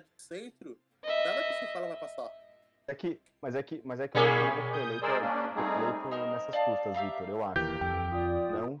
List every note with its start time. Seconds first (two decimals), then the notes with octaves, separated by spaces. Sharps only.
1.04 D#5 E5
4.15 B2 G3 A#3 C#4 E4 G#4 A#4
4.73 D#6 G6
5.02 G#3 G#4 A#4 C5 D5 E6
5.22 A#3 C#4 D4
5.56 G3 A3 C4 D#4 G#4
6.11 D#4 A#4 C5
6.53 D5 F5 A5
6.94 G4 E5 F5 A#5
7.56 D#2 E3 G4 A#4 G6
7.81 F2 A4 G5
8.12 F4 D5 D#6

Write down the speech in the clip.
de centro, nada que você fala vai passar. É que, mas, é que, mas é que o Bolsonaro foi eleito, foi eleito nessas custas, Vitor, eu acho. Não